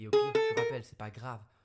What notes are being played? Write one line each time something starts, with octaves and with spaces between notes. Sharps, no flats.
G#4
A4
A#4